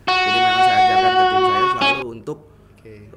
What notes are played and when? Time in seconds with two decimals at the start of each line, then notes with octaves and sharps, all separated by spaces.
0.08 F#4
1.81 C#4